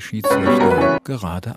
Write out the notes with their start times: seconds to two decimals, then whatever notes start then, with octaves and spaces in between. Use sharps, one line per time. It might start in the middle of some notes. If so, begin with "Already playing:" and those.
0.24 C#5
0.30 C#2 B4
0.45 B2 G3 B3 C#5
0.60 D2 A#4
0.70 B4
0.76 C#3 E3 C#5